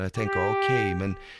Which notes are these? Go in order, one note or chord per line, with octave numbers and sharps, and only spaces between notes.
G4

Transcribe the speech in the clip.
Och jag tänker, okej, men